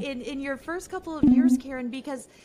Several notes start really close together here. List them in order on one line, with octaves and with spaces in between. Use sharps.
D4 B3 C4